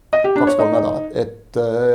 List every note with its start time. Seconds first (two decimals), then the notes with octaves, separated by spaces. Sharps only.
0.13 D#5
0.24 G4
0.36 D4
0.47 C#5
0.59 D#4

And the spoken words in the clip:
kaks-kolm nädalat, et